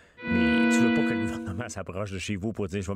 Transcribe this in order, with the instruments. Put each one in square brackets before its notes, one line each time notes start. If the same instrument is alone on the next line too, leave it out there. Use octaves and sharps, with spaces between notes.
[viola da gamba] A#3 E4 B4